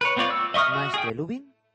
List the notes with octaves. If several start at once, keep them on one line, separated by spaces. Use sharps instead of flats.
B4 C#5
B3 C4 F4 C#5 D5
E6
D#5 E5 C#6 D#6 F6
F#4
G#4 G5